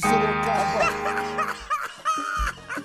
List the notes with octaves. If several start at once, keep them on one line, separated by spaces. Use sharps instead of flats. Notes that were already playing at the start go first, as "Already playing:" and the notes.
D#2 G#3 G5 D#6 C#7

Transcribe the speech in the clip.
Sorocaba.